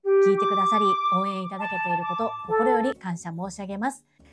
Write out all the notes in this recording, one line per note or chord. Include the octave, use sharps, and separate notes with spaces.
G4
D6
A5
D6
A4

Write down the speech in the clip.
聞いてくださり、応援いただけていること、心より感謝申し上げます。